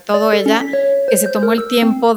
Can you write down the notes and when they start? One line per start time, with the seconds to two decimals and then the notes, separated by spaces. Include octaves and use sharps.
0.14 D5
0.33 A4
0.46 C#4
0.61 B6
0.73 C#5
1.08 C5
1.26 G6
1.43 A#4
1.58 E6
1.83 C4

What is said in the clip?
todo ella que se tomó el tiempo